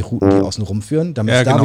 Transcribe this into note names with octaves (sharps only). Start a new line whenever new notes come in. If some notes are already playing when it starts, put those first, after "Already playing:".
G2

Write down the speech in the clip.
Routen, die außen rumführen, damit Ja, es da genau.